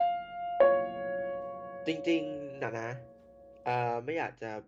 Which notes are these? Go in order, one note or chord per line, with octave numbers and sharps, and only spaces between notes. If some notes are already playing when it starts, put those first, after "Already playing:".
Already playing: F5
C#5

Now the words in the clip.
จริงๆนะนะเอ่อไม่อยากจะ